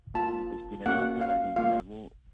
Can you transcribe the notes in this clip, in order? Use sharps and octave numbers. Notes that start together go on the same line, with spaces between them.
A#3 F4 A5
A#3 C#4 F#4 F#5
F5
A#3 F4 F5